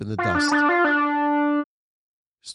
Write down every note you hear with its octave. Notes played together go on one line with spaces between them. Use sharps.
F4
D4
D4
F4
D4